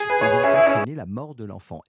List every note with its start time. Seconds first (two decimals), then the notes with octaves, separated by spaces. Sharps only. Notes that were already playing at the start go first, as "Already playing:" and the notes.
Already playing: G#4
0.10 B4
0.21 C#5
0.44 C#4 E5
0.55 E4 G#4
0.67 C#4